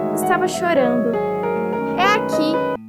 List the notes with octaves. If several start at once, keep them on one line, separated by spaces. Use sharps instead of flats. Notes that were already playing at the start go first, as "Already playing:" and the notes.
Already playing: D#3 G#3 D#4 F#4 C#5 E5
F#5
G#2 D#3 F#3 E5
C#5
D#5
G#4
A#4
F#2 D#3 G#3 C#4 A#4
B4
D#5
B4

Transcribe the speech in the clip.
Estava chorando. É aqui.